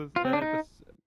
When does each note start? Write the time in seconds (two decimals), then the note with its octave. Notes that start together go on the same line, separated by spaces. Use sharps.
0.16 F4
0.25 C4
0.33 D4
0.42 D#4